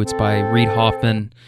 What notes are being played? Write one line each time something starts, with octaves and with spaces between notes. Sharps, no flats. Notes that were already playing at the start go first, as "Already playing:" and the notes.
C4 A4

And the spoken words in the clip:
It's by Reid Hoffman